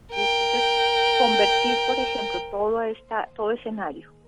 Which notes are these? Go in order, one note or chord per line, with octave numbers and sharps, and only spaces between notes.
A#4 G5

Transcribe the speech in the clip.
¿sí? Entonces, convertir, por ejemplo, todo, esta, todo escenario